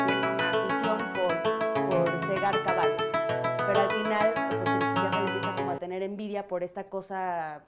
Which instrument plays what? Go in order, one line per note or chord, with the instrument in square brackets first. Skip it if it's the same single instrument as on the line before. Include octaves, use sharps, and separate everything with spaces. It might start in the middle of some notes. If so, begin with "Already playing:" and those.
Already playing: [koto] B2 A3 C#4
B4
E4
B4
A3
C#4
F#3
F#4
B4
E4
A3
E4
C#3
E3
F#4
F#4
F#4
A4
E4
A4
A4
E4
B2
E4
B3
A3
B4
E4
E4
C#4
A2
C#4
C#4
F#3
F#3
B4
F#3
C#3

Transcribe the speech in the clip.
tiene una afición por, por cegar caballos. Pero al final, pues el psiquiatra le empieza como a tener envidia por esta cosa,